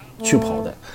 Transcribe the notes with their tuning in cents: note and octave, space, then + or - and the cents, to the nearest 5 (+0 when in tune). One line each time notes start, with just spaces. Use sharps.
A3 +15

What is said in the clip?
去跑的。